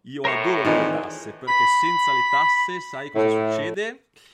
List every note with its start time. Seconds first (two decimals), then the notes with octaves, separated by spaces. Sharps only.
0.25 A2 A#4 C5 C#5
0.65 A#2 D#3 E3 G#3 C4
1.48 B5
3.16 A2